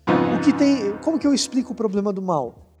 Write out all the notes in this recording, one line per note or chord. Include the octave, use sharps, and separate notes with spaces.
F2 G#2 C#3 F3 B3 D#4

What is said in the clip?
O que tem, como que eu explico o problema do mal?